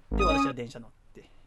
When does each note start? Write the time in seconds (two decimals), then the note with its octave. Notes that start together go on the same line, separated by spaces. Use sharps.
0.11 G#1
0.19 D#6
0.28 C#4